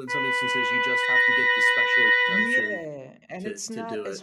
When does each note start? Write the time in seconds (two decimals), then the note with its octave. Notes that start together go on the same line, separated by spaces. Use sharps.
0.09 B4
1.03 A#6